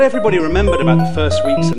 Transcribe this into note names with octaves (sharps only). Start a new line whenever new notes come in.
D#5
D#3
D#4
C2
C5
E3
F#5
F2
D#5
E5
E3